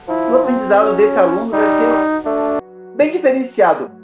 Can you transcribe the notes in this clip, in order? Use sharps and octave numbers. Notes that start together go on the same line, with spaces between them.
F3 E4
C4
F#3 C#4
G3 D#4
A3 D4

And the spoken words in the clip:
E o aprendizado desse aluno vai ser bem diferenciado.